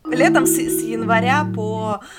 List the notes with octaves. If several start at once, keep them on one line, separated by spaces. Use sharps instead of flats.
D#4
D#3 A3 E4
F#4
F#4
A2 F#3 A3
A3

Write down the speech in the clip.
Летом с, с января по